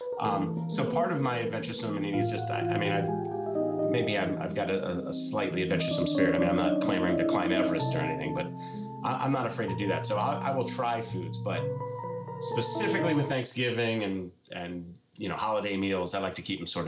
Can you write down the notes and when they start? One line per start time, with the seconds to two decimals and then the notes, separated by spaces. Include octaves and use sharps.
0.01 B4
0.13 A#4
0.26 E3 A3 A4
0.57 A#3 A#4
0.72 G#3
0.88 B3 B4
1.20 B3
1.67 E3
2.13 A2 F4 F5
2.37 F#4 F#5
2.61 E3 F4 F5
2.85 G4 G5
3.01 G5
3.08 G#3 G#4 G#5
3.31 G4 G5
3.46 E5
3.55 B3 D#4 D#5
3.79 D#4 D#5
4.03 E3
4.50 G3
4.97 C4
5.44 E3
5.80 D#5
5.91 D#3 D4 D5
6.15 C#4 C#5
6.34 C#5
6.38 F#3 D4 D5
6.62 D#4 D#5
6.85 A3 D#4 D#5
7.09 E4 E5
7.32 C4 E4 E5
7.56 D#4 D#5
7.79 C3 A4 A5
8.27 F3
8.74 G#3
9.22 B3
9.68 A#2 A#4 A#5
10.16 F#3
10.63 B3
11.10 A#2
11.57 C#3 B4 B5
11.80 B4 B5
11.99 A#5
12.04 F3 B4 B5
12.28 A#4 A#5
12.51 A#3 A4 A5
12.75 E4 E5
12.98 C#3 D#4 D#5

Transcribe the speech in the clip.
um, so part of my adventuresome eating is just, I, I mean, I maybe I'm, I've got a, a slightly adventuresome spirit. I mean, I'm not clamoring to climb Everest or anything, but I, I'm not afraid to do that. So I, I will try foods, but specifically with Thanksgiving and and you know holiday meals, I like to keep them sort